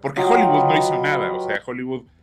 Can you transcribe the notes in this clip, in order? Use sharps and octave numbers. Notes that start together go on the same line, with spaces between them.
F#3 F4 G4 D#5
B4